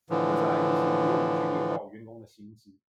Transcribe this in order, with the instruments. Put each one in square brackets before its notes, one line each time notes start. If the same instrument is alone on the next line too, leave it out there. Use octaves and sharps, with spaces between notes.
[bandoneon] A2 D3 E3 F3